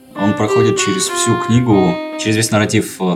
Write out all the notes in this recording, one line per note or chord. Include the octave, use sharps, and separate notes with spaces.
D4
G4
F#4
F4
D#4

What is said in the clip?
он проходит через всю книгу, через весь нарратив